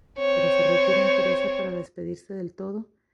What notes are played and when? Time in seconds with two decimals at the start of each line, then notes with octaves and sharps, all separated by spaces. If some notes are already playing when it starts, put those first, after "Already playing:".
0.19 C4 C#5